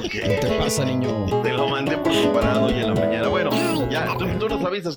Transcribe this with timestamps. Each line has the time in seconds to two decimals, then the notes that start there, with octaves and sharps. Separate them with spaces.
0.21 E2
0.30 B4
0.37 A4
0.46 A3 G#4 B4
0.76 G#2
1.04 G#3
1.31 B2 G#4
1.44 A4
1.57 B2 E4 G#4
1.86 F#2 D4 F#4
2.05 C#4 E4
2.14 G#3
2.23 B3 D4
2.34 D4
2.41 A2 A3 C#4
2.55 A3 C#4
2.68 A2 B3
2.82 A3
2.96 E2 B3
3.23 G#3
3.51 B2 A3 C#4
3.79 B2
4.06 G#2
4.33 G#3
4.49 C#4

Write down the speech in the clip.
que. ¿Qué te pasa, niño? Te lo mandé por separado hoy en la mañana. Bueno, ya, tú, tú nos avisas,